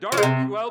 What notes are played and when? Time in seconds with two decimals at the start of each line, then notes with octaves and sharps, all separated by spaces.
0.12 F3
0.17 G#3
0.23 C3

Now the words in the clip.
dark? Well,